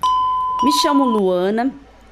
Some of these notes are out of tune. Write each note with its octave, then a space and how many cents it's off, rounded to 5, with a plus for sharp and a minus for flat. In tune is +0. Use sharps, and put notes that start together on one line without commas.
B5 +45
B5 +15